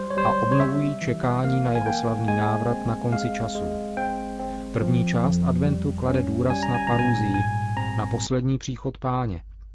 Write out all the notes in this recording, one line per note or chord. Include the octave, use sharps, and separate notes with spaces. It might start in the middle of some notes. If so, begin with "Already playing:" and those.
Already playing: G3 C5
C#5
G3 C5
C#5
C3 E5
E3
A#3 F5
G#5
A#3 G5
G#3 G#5
C4
G#3 F5
G#3
C4 G5
C4
F3
F2
G3
C#4
G3 G#5
A#5
G#5
A#2 A#5
G#5
G#2 G#5
C4 A#5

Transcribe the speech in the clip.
a obnovují čekání na jeho slavný návrat na konci časů. První část adventu klade důraz na parůzii, na poslední příchod páně.